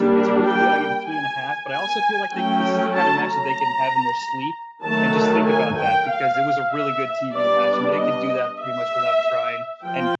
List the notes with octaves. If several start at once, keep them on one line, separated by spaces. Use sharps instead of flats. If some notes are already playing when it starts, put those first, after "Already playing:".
Already playing: G3 A#3 D4
G5
G#5
G#5
F#3 A3 C#4 G5
A5
A#5
D#3 F#3 A3 A5
G#5
G5
F5
E5
G3 B3 D4 D5
D#5
E5
F3 G5